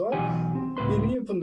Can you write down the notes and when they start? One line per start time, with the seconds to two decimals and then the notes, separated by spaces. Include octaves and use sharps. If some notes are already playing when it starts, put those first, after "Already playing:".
0.12 B1 E3 G4 F#5 G#5
0.55 C4
0.77 C#2 A2 B4 C6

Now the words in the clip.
var. Gelin yapın